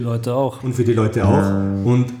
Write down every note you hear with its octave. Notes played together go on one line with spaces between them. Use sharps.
G2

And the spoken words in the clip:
Leute auch. Und für die Leute auch. Und